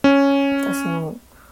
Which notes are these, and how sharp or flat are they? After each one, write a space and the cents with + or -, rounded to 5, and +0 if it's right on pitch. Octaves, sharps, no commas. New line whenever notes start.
C#4 +0